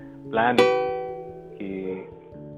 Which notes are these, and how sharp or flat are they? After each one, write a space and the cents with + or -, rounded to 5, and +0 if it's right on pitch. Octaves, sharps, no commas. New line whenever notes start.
G4 -45 B4 +0